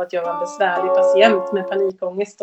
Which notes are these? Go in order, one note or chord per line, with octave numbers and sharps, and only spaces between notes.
D4 D6
C#4 F#4 A4 C#5
F4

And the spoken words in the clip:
att jag var en besvärlig patient med panikångest